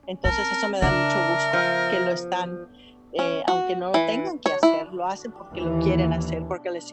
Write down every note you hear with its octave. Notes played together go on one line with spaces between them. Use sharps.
C4 C#4 A#4 A5
C#3 D4 E4 A#4 E5
F3
C#4
F#4
E3
C#5
E4
D#2 E3